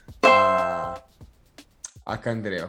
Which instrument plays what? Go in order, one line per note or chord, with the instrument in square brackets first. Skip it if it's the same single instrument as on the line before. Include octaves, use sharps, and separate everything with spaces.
[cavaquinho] C5 E5 G5 C6